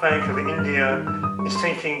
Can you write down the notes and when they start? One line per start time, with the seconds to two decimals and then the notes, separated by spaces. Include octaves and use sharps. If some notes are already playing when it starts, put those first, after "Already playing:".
0.10 G2 E6
0.21 G2 D#6
0.34 D6
0.41 G3 D#6
0.58 G2 F6
0.74 G3
0.91 D#3 F6
1.07 G2 E6
1.23 G2 D#6
1.39 G3 C#6
1.55 C6